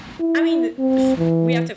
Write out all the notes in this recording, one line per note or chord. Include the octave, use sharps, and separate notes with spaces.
E4
C4
E3